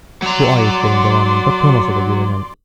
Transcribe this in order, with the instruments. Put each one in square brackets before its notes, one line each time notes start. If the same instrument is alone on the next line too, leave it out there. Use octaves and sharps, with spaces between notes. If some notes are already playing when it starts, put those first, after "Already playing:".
[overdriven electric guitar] F#3 A#5 [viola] D5 C6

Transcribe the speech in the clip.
Bu ayetlerin devamında Thomas'a da görünen